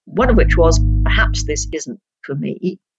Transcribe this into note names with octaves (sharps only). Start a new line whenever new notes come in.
G#1 A#3